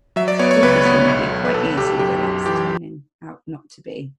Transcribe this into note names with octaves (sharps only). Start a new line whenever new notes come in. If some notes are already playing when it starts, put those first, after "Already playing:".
F#3 E5
D5
B3 C#5
C#5
C#2 B4
B3
B1
B1
B4
B1 A4
B1 G4
F#2 G4
F#2
E3 G4